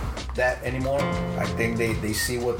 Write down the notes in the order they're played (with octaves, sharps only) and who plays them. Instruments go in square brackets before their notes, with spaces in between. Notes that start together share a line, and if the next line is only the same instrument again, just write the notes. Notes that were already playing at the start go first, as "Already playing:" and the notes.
[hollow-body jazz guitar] B1 F3